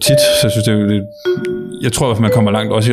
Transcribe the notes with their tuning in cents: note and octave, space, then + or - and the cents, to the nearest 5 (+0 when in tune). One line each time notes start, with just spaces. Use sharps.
D5 +20
F#4 -35
B4 +30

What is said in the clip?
tit, så jeg synes, det er lidt, jeg tror, at man kommer langt også